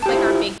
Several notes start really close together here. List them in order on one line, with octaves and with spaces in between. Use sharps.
A5 G4 C5 F4 E4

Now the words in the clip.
is like our big